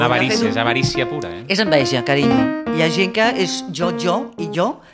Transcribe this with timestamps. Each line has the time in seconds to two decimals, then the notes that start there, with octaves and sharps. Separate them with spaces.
0.09 D#4
0.22 C4
0.35 A#3
0.47 C4
0.66 F4
0.95 F4
1.66 D#4
1.80 F4
2.23 A#3
2.31 C4
2.38 D#4
2.66 A#3
3.24 C4
3.82 A#3
4.38 G#3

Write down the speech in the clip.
Una avarícia, fet és avarícia pura, eh? és enveja, carinyo. Hi ha gent que és jo, jo, i jo,